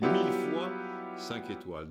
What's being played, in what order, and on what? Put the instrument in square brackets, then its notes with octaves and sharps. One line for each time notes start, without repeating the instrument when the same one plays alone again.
[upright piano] F#3 G3 B3 E4 F4 G4